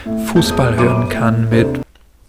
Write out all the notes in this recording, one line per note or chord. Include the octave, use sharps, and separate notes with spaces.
A2
E1 E2 A5 G6
E2 D#6
G1 F#2 C6 D6 D#7
A2
D#2 C3 D4 A4 C5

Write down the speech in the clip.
Fußball hören kann mit